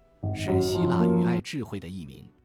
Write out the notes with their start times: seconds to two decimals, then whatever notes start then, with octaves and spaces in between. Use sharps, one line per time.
0.23 G#1
0.48 F#2
0.75 F3
1.00 A#3